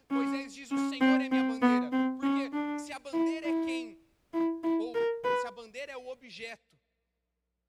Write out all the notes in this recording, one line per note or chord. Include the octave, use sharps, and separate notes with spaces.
C#4
C#4
C4
C4
B3
C4
C#4
D4
E4
E4
E4
E4
A#4
B4